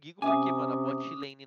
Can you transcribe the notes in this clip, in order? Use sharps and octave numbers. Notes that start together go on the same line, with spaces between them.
C3 C#4 E5 G#5 D6 D#6